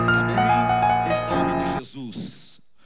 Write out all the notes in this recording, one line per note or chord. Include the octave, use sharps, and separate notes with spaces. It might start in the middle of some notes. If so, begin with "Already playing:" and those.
Already playing: A#1 A#2 F3 D#6
F6
F#5
G#5
F#5
G#5
F#5
D#5
F#1 F#2 F3